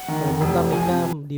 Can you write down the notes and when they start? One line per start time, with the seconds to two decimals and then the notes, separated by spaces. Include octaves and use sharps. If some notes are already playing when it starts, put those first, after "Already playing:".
Already playing: F#5
0.08 D#3
0.25 F2
0.41 F1
0.57 F1
0.73 F3 G#5
0.89 C3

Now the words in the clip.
kalau gue ntar nikah di